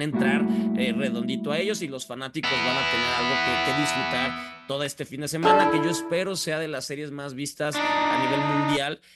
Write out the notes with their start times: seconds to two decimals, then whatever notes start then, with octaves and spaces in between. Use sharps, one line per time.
0.13 G3 A3 A#3 E4 F#4 F#5
2.44 B3 E4
5.43 G2 F3 A4 D5 A5
5.60 E4
7.75 D4 D#4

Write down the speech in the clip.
a entrar eh, redondito a ellos y los fanáticos van a tener algo que, que disfrutar todo este fin de semana, que yo espero sea de las series más vistas a nivel mundial